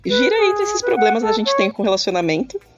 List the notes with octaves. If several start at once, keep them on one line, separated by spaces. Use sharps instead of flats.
B4
G#4
B4
F#5
A4
C#5